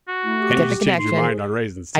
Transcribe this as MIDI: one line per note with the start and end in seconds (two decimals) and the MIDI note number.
0.08 0.81 66
0.24 0.69 57
0.24 0.38 64
0.39 0.86 67
0.99 1.09 63
0.99 1.28 84
1.13 1.38 68
1.13 1.35 72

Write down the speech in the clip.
and Get you the just changed your mind on raisins too.